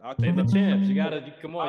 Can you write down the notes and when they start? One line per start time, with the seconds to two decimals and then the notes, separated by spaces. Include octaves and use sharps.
0.19 A#2
0.27 F3
0.35 F#3
0.44 A#2
0.52 G3